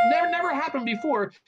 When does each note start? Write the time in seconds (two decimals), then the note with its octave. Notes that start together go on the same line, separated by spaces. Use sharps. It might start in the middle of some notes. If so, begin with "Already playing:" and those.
Already playing: F5